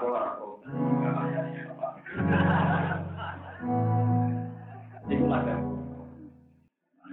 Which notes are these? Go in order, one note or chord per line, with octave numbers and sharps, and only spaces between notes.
C#3 E3 B3
F#2 C#3 E3 G#3
A2 E3 B3
E2 C#3 G#3 B3